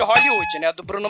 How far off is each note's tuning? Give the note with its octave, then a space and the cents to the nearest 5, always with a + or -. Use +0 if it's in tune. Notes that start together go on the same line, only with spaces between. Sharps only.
G#5 +40